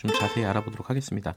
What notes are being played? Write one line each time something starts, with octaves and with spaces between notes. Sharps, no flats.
A4
C5
A4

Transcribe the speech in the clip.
좀 자세히 알아보도록 하겠습니다.